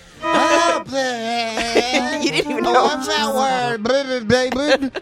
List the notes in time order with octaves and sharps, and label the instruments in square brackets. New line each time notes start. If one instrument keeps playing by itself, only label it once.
[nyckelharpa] E4 D#5
[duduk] B3
D4
D#3
D4
F4
F#4
C4
G#4
A3
A3
F#3
C#3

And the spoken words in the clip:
Oh, bleh. You didn't even Oh, know. what's that word?